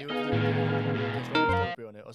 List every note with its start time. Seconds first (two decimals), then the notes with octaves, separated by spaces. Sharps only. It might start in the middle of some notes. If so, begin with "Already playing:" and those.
0.10 B3 D#4 G#4 D#5 F5
0.33 A2 D3 D#3
0.94 E2 B2
1.35 D#4 A#4
1.49 F#2 C5 F5